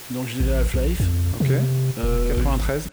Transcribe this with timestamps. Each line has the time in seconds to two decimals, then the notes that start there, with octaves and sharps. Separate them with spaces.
0.40 A1
0.74 A#1
1.00 F2
1.40 C3
2.03 E1
2.37 G#1